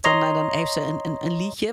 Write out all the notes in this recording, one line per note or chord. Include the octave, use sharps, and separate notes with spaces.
C#5 D#5 A#5 C6